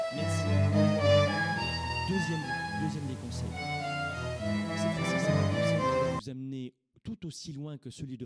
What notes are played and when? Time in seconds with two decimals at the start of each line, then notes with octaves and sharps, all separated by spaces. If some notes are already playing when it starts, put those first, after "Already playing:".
Already playing: E5
0.16 G2 E3
0.45 G2 D3
0.73 G#2 D#3 D#5
1.01 G2 D3 D5
1.29 G#2 E3 G#5
1.57 E2 B2 A#5
1.86 E2 B2 A#5
2.14 A2 E3 A5
2.42 E2 C3 E3 G#5
2.70 G#2 E3
2.99 G2 D3
3.27 E2 B2
3.55 F2 D3 F#5
3.83 F2 D3 F5
4.11 E2 B2 D#5
4.40 G#2 E3 E5
4.68 G#2 E3 E5
4.96 F2 C3 E3 D5
5.25 G2 D3 D#5
5.53 A2 E3 D5
5.81 E2 C3 E3 C5